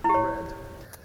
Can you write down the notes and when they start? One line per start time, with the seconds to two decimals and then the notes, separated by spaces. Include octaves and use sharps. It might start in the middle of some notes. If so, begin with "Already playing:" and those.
0.04 E4
0.09 G4
0.14 C#5